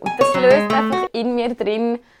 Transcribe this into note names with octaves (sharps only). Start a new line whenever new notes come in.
G#5
C#5
F#3
G#3
A3
F#4